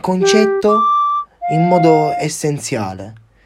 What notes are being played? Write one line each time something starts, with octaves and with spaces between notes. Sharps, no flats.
G4
D6
F5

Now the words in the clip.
concetto in modo essenziale.